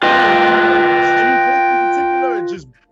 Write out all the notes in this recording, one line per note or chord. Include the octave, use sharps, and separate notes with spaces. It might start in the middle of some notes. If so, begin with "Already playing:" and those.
F4 B4 D#5 G5